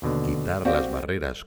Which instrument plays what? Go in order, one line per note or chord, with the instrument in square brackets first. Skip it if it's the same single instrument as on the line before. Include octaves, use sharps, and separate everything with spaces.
[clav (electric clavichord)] D#2 B2 D3
[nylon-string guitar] C4 [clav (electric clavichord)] F#4 G4 [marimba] C5 D5 F5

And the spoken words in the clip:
quitar las barreras